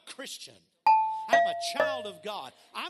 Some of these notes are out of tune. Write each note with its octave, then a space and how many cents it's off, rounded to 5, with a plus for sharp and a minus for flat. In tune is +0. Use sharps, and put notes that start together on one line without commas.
A5 -5
F5 -30
D#5 -5